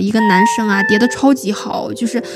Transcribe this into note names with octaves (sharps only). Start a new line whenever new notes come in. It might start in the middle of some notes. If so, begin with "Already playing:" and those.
A#5
A5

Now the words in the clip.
一个男生啊，叠的超级好，就是